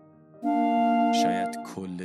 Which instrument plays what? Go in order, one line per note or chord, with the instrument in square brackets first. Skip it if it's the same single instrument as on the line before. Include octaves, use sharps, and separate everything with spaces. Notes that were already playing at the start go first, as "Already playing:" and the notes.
[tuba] A#3 [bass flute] D4 [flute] F5